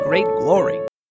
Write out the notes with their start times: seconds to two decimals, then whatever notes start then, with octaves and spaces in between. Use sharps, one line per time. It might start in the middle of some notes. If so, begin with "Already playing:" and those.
Already playing: C#5 D5
0.12 A4
0.56 C#5